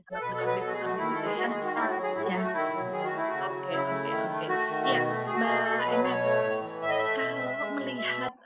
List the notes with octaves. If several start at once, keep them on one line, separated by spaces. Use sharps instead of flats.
A4
B2 B4
A4
F#3
B4
B2 A4
F#4
G#4
A3
F#4
D#3 E4
G#3 A4
G#4
G#3 F#4
G#4
D#3
F#4
A2 E4
F#4
F#3
G#4
A2 E4
F#4
A3 A4
F#4
D#3 E4
F#3
D#3 G#4
F#4
A3 E4
C#3 F#4
F#3
C#3 E4
A3
D#3
A3
A3 F#4
D#3
B2
A3
A3 G#4
F#4
B2 G#4
B2 A4
B4
F#3
B4
B2 C#5
A3
A2
E3
A2 E5
D#5
A3 E5
B2
G#3
G#3
B2
B2 E5